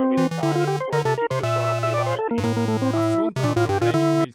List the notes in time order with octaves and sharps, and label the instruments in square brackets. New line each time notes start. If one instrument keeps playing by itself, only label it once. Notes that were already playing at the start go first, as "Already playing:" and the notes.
Already playing: [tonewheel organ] C4
[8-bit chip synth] E3
E3
[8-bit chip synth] D3 [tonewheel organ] E4
[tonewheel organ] F4
G4
C5
[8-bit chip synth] D3 [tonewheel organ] A#4
[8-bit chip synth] C3 [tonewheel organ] A4
[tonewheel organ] A#4
[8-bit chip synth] C3 [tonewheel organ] C5
[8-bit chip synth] A#2 [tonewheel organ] E5
[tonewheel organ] E5
D5
C5
A4
A#3
[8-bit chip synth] G2
[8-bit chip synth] A2 [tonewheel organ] A#3
[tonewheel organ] A#3
A3
C4
E4
[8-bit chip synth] C3
[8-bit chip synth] A#2 [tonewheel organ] D4
[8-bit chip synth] A2 [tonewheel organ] F4
[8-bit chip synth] G2 [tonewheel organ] G4
[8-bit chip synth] A#2 [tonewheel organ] F4
[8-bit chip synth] D3 [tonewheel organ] E4